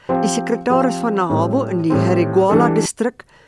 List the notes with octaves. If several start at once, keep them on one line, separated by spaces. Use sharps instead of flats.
F3 C4 G4 C5
F3 C4 G4 C5
A2 G3 C4
A2 G3 C4
E3 G3 D4 A4